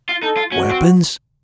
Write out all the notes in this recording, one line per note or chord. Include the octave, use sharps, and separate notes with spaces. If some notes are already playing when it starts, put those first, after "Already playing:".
F4
D#4 A4
F4
C#4 F#4
C4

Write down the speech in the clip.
Weapons?